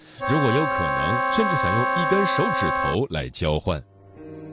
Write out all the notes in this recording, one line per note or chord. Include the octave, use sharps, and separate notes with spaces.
C4 C#5